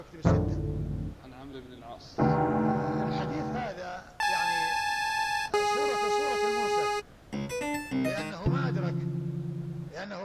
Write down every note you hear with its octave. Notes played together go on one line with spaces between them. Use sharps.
G#1 F2 A2 D3
F1 D2 D#3
G#5 A5
G#4
C#2
B4
D4
A5
C2
D#5
D#3
C#3 E3 F3